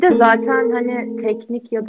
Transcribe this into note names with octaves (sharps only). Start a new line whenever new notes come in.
A3 C4 A4 A#4